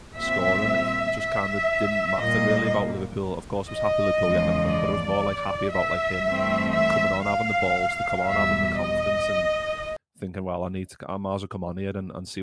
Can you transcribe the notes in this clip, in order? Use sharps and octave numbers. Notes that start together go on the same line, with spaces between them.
A#2 G3 C4 E5
E5
A#2 G3 A#3 D#5
D#5
E2 C#3 F3 G#3
D5
E5
G2 E3 A3 C4
E5
F5
E2 B2 G3 E5
D#5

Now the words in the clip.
scoring. It, just kind of didn't matter really about Liverpool. Of course, I was happy Liverpool getting a point, but it was more like happy about like him coming on, having the balls to come on, having the confidence, and thinking, well, I need to, I might as well come on here and, and see